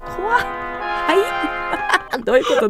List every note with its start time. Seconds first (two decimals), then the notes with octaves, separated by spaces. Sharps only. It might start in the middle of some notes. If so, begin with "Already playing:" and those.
Already playing: G#3 B3 F4
0.29 G5
0.78 G#3 C4 F4 G#5
1.26 G5
1.75 C4 G4 G#5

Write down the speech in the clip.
怖っ。はい。どういうこと？